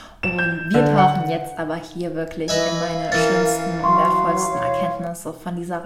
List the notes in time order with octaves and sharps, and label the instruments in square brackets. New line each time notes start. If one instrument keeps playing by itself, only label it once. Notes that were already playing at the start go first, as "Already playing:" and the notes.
[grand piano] E7
G6
D3
F#5
[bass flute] E3 [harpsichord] B4 E5 G#5 [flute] D#5
[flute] F5
[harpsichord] E3 C#4 [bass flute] A#4 [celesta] A6
[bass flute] F#3 [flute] F5 [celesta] C6 C#6
[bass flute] C#5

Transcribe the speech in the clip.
Und wir tauchen jetzt aber hier wirklich in meine schönsten und wertvollsten Erkenntnisse von dieser